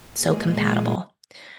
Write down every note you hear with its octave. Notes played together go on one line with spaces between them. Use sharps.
A#2 G#3 G#4
G#4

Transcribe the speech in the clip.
so compatible.